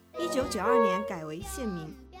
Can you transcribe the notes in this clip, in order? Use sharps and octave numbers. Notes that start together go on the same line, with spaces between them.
A#2 F#3 B4 D#5
A#4 C#5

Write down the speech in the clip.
一九九二年改为现名。